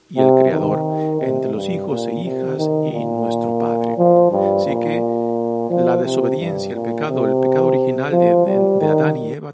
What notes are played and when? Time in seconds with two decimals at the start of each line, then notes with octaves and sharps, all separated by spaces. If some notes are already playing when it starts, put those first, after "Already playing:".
0.17 C3
0.51 D#3
1.20 C3
1.54 G2
1.89 A#2
2.24 C3
2.58 D#3
2.93 A#2
3.97 F3
4.31 G2
4.66 A#2
5.70 F3
6.04 C3
6.39 G2
6.73 A#2
7.08 C3
8.11 F3
8.46 G3
8.81 D#3